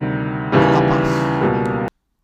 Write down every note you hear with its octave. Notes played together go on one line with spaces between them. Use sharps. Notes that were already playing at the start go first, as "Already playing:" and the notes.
Already playing: D2 C3 D#3 G3
D#2 C#3 E3 G3
C#2 B2 G3 A#3